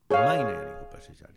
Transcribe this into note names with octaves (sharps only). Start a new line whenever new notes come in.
G#4 C#5 F5